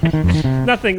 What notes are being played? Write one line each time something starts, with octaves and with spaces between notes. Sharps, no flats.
E3
D#3
F2
D#3
C3